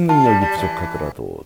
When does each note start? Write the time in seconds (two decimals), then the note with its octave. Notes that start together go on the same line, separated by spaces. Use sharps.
0.09 F4 A5
0.25 G3
0.41 G3
0.57 E3